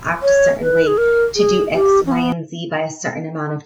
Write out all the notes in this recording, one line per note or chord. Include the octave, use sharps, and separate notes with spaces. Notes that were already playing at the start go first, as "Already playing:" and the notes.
C#5
B4
G#4
A#4
G#4
G4
C#4
B3